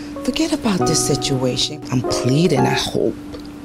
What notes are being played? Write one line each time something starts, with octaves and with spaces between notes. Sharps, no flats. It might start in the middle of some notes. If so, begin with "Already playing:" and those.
C#5
B2 D#4 F#4 F#5 D#6
F4 G4 C5 D#5
F#4 G4 F5 G#5 A5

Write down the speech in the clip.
forget about this situation. I'm pleading, I hope